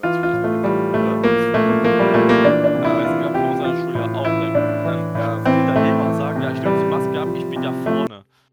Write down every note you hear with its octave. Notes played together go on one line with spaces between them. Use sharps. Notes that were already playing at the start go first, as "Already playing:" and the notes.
E3 F4
F4
A2
A3
E3 G3
A2 A3
F3 A#3
A#2 A3
A#3
F3 A#3
G3
A#2 A3
A#3
E3 D4
D4
C3
E4
E3 F4
C3 G4
E3 F4
A2
E3 E4
A2 D4
E3
A2
E3 C4
A2 A3
E3
C3
E3 G3
C3
F3
C3
F3 A3